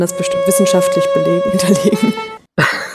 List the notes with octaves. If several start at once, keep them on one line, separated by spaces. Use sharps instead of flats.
C#5
A4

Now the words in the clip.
das bestimmt wissenschaftlich belegen, hinterlegen.